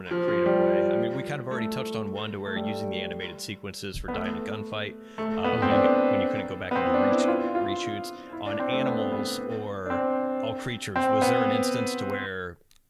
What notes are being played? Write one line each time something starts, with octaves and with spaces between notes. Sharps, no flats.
F3
F3
G3
A3
A3
G3
B3
A3
A3
B3
C4
D4
B3
C4
D4
E4
F4
F4
E4
D4
C4
A3
B3
B3
D4
C4
C4
B3